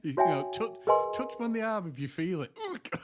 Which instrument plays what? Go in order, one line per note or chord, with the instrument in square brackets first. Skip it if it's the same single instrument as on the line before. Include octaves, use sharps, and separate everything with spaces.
[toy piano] F#4 C#5 E5 G5 G#5
G#4 A#4 B4 D#5 G#5 C6